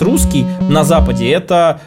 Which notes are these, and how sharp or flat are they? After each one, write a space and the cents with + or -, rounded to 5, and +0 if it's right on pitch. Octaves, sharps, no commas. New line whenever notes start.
F#3 -15
F#3 +15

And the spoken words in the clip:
русский на Западе это,